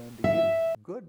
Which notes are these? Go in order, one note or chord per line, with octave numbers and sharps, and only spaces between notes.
E5